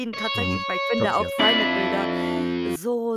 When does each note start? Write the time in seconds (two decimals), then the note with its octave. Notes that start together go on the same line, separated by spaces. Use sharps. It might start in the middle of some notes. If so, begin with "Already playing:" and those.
0.14 C#5
1.39 F2 D4 E4 D5